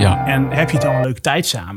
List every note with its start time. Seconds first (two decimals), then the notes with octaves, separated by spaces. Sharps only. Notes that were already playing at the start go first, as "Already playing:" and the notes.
Already playing: C2 C3 F3 B3 D4 F5 G5
0.10 G5
0.21 F5
0.52 F5
0.76 D5
0.82 D#5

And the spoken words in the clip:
Ja. En heb je dan een leuke tijd samen?